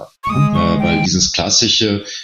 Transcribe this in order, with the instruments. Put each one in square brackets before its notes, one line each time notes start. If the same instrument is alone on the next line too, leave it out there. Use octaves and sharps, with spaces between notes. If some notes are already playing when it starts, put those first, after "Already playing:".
[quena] C#6
[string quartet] G#3 [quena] D#6
[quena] C#6
G5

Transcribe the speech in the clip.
Ne? Äh, weil dieses klassische